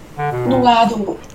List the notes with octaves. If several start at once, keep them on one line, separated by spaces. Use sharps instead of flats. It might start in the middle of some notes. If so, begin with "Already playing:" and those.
D3
B2
A#2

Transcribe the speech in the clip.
no lado